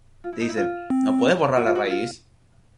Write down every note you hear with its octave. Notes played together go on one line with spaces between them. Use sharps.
F4
E4
D#4
E4
F4
C4
F#4
F4
F#4
E4
F4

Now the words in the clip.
te dice, no puedes borrar la raíz.